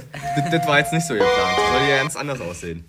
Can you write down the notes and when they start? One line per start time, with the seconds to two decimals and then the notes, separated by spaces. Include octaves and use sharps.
0.22 F5
1.20 B4 D#5 F#5 C6 D6
1.57 G#4